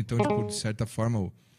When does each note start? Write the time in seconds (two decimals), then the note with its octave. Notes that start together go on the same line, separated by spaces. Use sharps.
0.19 G#3
0.25 D4
0.30 G#3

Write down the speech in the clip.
Então, tipo, de certa forma, o,